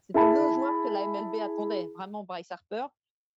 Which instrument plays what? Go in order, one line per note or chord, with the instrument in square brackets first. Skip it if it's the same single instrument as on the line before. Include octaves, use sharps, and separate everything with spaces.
[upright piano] E4 G#4 A5 B5